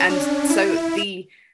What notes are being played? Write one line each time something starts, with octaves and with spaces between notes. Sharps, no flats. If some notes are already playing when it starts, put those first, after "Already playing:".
Already playing: C#4
D4
E4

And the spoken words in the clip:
And so the